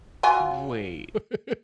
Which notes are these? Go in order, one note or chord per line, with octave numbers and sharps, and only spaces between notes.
F#3 F4 G#5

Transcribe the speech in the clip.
Wait,